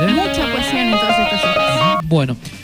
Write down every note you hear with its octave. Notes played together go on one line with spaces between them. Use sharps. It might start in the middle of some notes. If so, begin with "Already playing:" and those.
Already playing: D#5
D#4
C#4
A#3
C#4
G#4
F4
G#4 D#5
F4 F5
D#4 F5
C#4 D#5
C#4 D#5
F5
D#4 C#6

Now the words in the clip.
¿eh? Mucha poesía en todas estas hojas. Bueno,